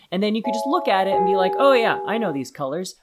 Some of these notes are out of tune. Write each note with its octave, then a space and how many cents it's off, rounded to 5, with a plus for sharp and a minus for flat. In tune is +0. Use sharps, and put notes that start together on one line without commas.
C#5 -5 E5 +0 G#5 +35
G4 +0 B4 -45 G#5 +0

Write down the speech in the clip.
And then you could just look at it and be like, oh, yeah, I know these colors.